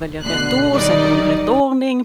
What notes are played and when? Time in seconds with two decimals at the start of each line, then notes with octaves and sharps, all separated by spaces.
0.24 B2 D3 F#6 C7
0.72 D#3 F#3 G3 D#4 D5 D#5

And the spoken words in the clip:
välja rätt ord, sätta dem i rätt ordning,